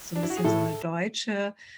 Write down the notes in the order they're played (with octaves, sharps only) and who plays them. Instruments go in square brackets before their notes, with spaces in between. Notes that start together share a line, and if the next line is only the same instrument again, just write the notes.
[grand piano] D4
E4
F#4
G#4
[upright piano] A2 [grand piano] A4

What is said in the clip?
so ein bisschen so eine deutsche